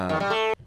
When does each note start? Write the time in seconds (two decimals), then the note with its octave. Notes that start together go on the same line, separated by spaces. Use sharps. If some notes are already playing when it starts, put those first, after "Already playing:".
0.09 D#3
0.20 G3
0.30 A3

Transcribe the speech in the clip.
a